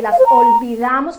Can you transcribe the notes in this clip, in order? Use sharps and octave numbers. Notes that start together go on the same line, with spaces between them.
F5
C5
A#5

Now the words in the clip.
las olvidamos